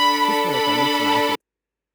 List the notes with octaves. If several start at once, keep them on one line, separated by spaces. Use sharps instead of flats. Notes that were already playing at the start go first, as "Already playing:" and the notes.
Already playing: D4 A4 B5
B5